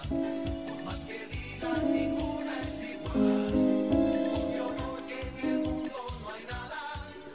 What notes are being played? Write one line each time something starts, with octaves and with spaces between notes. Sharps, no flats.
C#4 E4
E4
D#4
C#4 E4
G#3 C4
C4 D#4
C#4 E4
C4 D#4